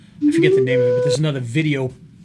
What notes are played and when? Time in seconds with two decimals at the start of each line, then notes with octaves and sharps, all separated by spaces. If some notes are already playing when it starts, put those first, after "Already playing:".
0.21 D4
0.32 E4
0.42 F#4
0.52 G4
0.67 B4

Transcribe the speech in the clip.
I forget the name of it, but there's another video